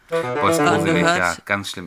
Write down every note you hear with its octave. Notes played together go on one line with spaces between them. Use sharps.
E3
B2
D3
E3
D3
D3
E3
D3